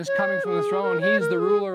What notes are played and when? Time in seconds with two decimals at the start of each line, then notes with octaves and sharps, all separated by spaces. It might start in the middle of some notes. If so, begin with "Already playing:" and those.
0.07 C#5
0.44 G#4
0.82 A#4
1.01 C#5
1.20 A#4
1.39 G#4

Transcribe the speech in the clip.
is coming from the throne. He's the ruler